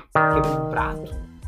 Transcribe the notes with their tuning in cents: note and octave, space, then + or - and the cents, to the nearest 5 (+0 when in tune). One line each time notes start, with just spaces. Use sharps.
D#3 +0 D5 +0